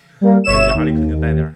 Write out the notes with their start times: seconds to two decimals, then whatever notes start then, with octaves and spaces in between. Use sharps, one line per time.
0.21 G3 A#3
0.44 G1 C#5 E5 E7
0.74 D#2